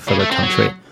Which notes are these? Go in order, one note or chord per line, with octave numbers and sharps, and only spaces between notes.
C#3
A3
C4
F#3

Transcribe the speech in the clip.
for the country